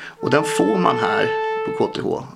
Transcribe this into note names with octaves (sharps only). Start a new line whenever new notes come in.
A4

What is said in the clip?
Och den får man här på KTH.